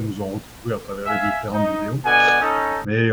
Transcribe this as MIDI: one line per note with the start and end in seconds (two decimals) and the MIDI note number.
1.06 1.40 76
1.06 1.40 77
1.06 1.40 80
1.53 1.88 63
2.05 2.41 47
2.05 2.41 50
2.05 2.41 74
2.05 2.41 78
2.05 2.41 80
2.41 2.80 61
2.41 2.80 63
2.41 2.80 69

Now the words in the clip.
nous ont retrouvés à travers les différentes vidéos, mais